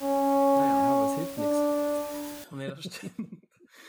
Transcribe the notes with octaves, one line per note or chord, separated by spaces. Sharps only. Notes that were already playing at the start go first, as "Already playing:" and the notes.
Already playing: C#4
D4